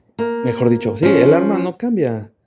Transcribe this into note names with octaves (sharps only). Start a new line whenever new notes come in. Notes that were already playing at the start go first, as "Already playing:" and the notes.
A#3
F3 C#4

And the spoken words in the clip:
mejor dicho, sí, el arma no cambia.